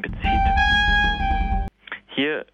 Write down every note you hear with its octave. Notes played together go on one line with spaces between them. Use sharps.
C4
G#3 G5
C4
A#3
C4 G#5
A#3
G#3
A#3
C4 G5
A#3
G#3
G3